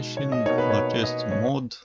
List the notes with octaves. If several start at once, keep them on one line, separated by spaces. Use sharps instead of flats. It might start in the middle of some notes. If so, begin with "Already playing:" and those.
Already playing: B2 G#3 D#4
C#5
D#5
B2 A#3 D#4 C#5
B4
C#5
D#5
C#5